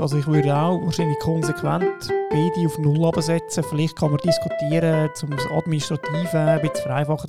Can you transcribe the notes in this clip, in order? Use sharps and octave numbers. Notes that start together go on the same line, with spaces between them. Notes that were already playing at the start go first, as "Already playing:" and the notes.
F4
G4
A4
A4
F4
E4
G4
F4
G4
A4
B4
A4
B4
C5
E5
E5
D5
B4
C5
B4
C5
B4
D5
E5
E5
D5
C5
D5